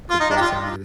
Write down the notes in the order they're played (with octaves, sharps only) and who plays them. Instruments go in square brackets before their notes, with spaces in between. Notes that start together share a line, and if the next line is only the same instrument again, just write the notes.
[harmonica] F4
D#4
D4
G4
F4